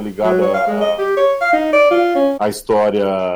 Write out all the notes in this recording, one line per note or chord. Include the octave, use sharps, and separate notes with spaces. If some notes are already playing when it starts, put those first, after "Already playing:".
F#3
C#5
F5
G#3
D#5
G4
C#5
F5
D#4
D5
F4
C#4